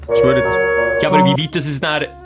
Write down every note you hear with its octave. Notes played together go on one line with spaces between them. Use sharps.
A#2 A#4 C#5
F#3
A#2
F#3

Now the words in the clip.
Schwöre dir. Ja, aber wie weit das ist dann,